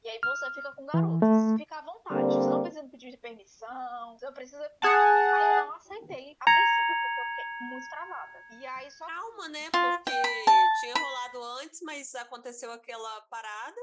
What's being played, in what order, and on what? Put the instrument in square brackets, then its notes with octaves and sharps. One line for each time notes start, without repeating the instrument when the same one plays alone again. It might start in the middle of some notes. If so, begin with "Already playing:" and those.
[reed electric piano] F6
E3
A3
[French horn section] D3 G3 A#3 C4
[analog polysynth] G#4 F#5 A5
[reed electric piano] A#5 [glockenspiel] G#6 C#7 F7
[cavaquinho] F4
G5
B5
A5
B5